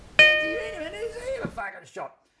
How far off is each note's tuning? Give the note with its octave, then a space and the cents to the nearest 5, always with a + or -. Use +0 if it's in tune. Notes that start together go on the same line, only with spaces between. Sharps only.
D#5 -25